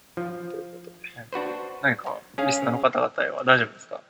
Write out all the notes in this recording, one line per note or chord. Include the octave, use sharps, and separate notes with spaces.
F3
D4 F#4 B4 C5
C#4 G#4 F5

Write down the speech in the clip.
ということで。何かリスナーの方々へは大丈夫ですか？